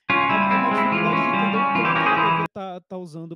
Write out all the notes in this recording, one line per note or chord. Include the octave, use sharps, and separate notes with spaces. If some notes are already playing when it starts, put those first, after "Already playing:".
C#4 F4
G3 E4
C4 E4
G#3
E4
E3 F4
C#4
G3
C#4
E3 F4
E4 G4
C#4 G4 A#4
G#4 C5
E3 E4